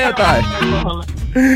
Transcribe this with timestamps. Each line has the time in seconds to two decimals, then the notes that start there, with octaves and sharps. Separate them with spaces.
0.17 A#2 G3 G6 C#7
0.28 E2 A#2 G#3 A4 A#4
0.43 D#4
0.61 E2 D#3 E3 A#3 F#4
0.75 E3